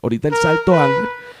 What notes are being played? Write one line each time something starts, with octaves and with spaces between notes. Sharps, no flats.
A#4
B4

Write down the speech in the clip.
Ahorita el Salto Ángel